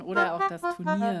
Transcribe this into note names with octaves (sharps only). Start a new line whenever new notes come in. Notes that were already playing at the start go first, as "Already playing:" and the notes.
F4 A#4
G4
F4
D#4
A#3